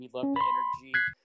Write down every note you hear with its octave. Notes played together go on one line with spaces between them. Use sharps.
C#4
B5 C6
F#6 G#6 B6 C7